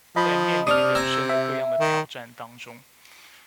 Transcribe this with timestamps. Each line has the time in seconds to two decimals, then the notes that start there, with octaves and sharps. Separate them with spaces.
0.16 F3 D#5 B5
0.67 C3 D4 D#6 F6
0.95 G#5 A#5 E6
1.29 E5
1.80 D#3